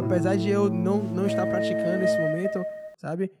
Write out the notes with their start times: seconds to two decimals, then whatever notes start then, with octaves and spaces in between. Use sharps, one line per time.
0.02 A2
1.25 D#5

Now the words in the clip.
Apesar de eu não, não estar praticando nesse momento, sabe?